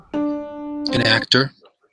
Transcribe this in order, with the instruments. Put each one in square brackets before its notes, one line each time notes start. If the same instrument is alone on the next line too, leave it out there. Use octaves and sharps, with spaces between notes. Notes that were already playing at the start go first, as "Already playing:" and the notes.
[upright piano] D4
C4